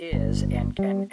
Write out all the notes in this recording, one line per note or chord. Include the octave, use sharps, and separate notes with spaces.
G1
G3